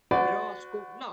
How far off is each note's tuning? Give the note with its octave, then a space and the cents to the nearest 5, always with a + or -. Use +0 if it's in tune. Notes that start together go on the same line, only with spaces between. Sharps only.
F#4 -10 B4 +45 D5 -10